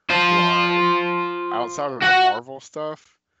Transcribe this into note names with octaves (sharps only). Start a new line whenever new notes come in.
F4 C5
F#4 F#5